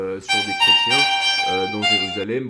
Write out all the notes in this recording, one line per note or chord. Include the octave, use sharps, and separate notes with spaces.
G5
A#5
G5
G5
F5